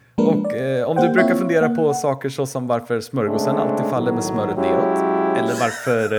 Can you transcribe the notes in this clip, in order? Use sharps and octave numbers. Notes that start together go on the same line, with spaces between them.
F3 G#3 A#3 D4 A#4 B4
D5
A#3 G4 C5 F#5 G5
A#3 C4 E4 F4 C#5 E5
A#3 F#5
C#3 G#3 A3 C4 D4
A1 A2 D#3 F#3
F#3 G#3 C#4 E4 G4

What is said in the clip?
Och eh, om du brukar fundera på saker så som varför smörgåsen alltid faller med smöret neråt. Eller varför...